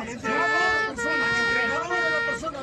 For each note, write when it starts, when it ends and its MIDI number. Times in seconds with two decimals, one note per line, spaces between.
0.25 0.88 69
0.99 1.82 70
1.90 2.35 70